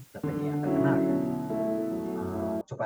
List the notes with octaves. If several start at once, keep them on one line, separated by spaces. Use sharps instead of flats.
D3
F#3 C#4 E4
B2
A3 E4
F#3
A3 E4